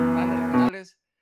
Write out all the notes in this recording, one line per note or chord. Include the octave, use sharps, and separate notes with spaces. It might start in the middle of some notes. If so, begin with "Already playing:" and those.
Already playing: F#2 E3 B3
B2